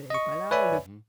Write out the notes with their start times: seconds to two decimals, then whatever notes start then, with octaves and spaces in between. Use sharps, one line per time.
0.10 D#5 C#6
0.51 B4 C#5 D5 E5 G#5 B5